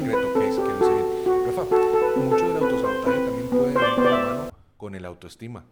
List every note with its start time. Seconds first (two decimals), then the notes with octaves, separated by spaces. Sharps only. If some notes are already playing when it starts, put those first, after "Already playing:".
Already playing: C4
0.13 B4
0.35 C4 A4
0.58 G4
0.81 F#4 A4
1.26 F#4
1.71 F#4 A4
1.94 A4
2.02 B4
2.16 C4
2.32 A4
2.61 C4 B4
2.84 C5
3.06 C4 B4
3.52 B3
3.76 C5
3.82 D5
3.98 B3 C5
4.05 D5
4.12 E5